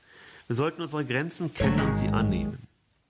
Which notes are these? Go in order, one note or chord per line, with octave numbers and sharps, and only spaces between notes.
A1 G#2 F#3 A3 C#5
D#3 F#3 G#3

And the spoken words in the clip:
Wir sollten unsere Grenzen kennen und sie annehmen.